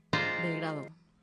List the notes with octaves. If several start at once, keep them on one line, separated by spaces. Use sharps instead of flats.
G#3 F4 C5 D5 A#5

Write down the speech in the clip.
Belgrado,